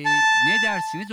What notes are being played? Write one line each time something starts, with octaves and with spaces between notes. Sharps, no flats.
A5